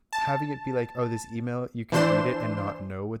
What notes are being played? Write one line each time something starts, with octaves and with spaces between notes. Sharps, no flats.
A5
E3 D4 C5 C6 E7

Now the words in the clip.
having it be like, oh, this email you could read it and not know what